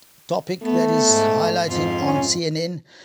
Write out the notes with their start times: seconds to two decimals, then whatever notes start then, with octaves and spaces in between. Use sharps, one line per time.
0.63 A3 B3
1.09 G#2
1.68 F2 G#2 F4
2.01 C#4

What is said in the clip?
topic that is highlighting on CNN